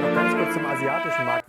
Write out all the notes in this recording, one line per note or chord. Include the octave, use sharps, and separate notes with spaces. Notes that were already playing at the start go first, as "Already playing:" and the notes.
Already playing: F3 A#3 D4 A4
F4
E4